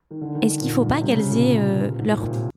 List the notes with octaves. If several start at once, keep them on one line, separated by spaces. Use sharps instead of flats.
D#3
D3
D#3
D3
A#2
G2
C3
C#3
C3
A#2
G#2
A2
A#2
C3